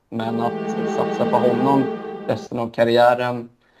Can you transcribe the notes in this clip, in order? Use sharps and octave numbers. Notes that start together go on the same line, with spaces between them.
E3 F#3 G#3 A3 F#4 G4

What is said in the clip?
Men att satsa på honom resten av karriären